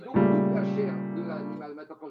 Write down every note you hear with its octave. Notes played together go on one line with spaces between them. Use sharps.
A#2 C#3 G3 A3